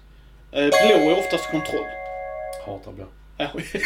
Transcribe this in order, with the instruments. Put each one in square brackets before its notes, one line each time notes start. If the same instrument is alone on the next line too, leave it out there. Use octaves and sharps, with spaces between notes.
[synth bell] C#5 D#5 F#5 C#6 G#6 C7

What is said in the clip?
Eh, Blå är oftast kontroll. hatar blå.